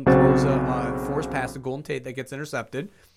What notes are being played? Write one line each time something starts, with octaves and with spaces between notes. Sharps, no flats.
B1 C#3 C4 F#4 C5 A6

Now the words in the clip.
and throws a, a forced pass to Golden Tate that gets intercepted,